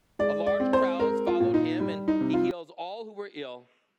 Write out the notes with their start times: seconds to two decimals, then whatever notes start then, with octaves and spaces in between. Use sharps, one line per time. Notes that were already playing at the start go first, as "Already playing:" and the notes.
0.19 G#3 D5
0.46 D5
0.60 C4
0.73 C5
1.00 G#3 A#4
1.27 F4
1.40 A#2
1.54 D#4
1.80 G3
2.08 D#4
2.21 C3
2.34 F4